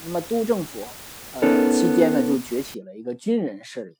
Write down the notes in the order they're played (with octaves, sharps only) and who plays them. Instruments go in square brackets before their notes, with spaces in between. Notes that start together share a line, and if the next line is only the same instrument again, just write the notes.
[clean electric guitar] B3 C#4 D#4 A4 A#4 C#5